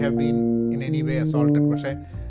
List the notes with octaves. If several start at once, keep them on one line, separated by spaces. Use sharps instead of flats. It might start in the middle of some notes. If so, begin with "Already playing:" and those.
Already playing: A#2
D#3
D3